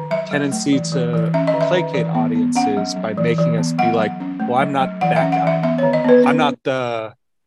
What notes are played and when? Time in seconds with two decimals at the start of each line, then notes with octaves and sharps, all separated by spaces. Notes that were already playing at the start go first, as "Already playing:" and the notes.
Already playing: D#3
0.11 F#3 E5
0.31 F#3
0.52 A3
0.73 E3
0.92 E3
1.13 E3
1.34 C#4 E5
1.47 D#5
1.54 D#3
1.61 E5
1.75 D#3
1.94 E3
2.15 B3
2.35 B3
2.56 C#4 F#5
2.77 F#3
2.97 F#3
3.17 E3
3.38 E3
3.58 B3
3.78 F#3 F#5
3.99 F#3
4.20 C#4
4.40 A3
4.61 F#3
4.81 F#3
5.01 E3 F#5
5.16 E5
5.21 C#4
5.32 F#5
5.42 E3 E5
5.63 B3 E5
5.78 D#3 C#5
5.93 D#5
6.04 B3 B4
6.24 C#4